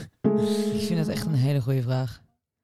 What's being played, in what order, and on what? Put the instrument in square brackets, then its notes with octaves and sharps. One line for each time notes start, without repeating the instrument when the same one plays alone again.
[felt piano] G#3 A3